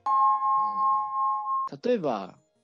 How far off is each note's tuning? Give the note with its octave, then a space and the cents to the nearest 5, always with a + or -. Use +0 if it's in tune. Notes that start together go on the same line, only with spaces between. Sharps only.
G#5 +20 C6 +40